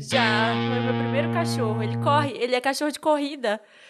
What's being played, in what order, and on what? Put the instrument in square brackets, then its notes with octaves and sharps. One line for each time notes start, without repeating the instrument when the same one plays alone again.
[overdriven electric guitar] A#2 A#3